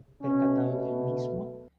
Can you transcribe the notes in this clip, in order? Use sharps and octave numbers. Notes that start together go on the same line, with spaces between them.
B2 A3 C#4